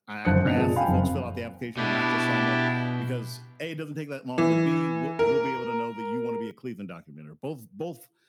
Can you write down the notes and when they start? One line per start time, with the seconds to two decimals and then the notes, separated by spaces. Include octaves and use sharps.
0.25 F#1 D3 C5 A5 F#6 C#7
0.44 G1 C3 B3 D4 D#5 F7
0.56 A#2 G#4 A5
0.76 F5 G5 G#5 B5
0.88 F#1 C4
1.77 B2 D4 E4 G4
4.38 E3
5.19 A#4